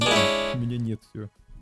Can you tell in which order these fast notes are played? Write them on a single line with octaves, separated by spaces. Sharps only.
D4 G#3 E4 C#4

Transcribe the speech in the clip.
да. Меня нет, все.